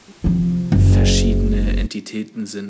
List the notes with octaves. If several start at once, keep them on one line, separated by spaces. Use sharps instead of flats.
C3 F3
F#1